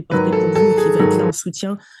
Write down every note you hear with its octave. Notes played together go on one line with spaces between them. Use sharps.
G#2 D#3 F#3 B4
A4
A4
G#4
G#2 D#3 F#3 A4